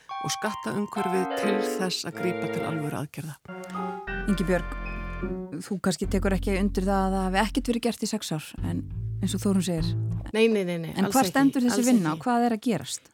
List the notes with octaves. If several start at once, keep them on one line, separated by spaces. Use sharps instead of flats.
G5 C#6
A#5 C6
F5 F#5 A5 C6 E6
C#4 A#4
B4 C#5 D#5 F5 F6 A6
B3 D4 F4 G#4 A4
A2 A#4 F5
F#3 F5
G4 G#5 D#6
F1 G3 G4 F#6 A#6 E7
F4 D5
D#7
F#3
F1 C#3
G1
A1
A1 E3
G#1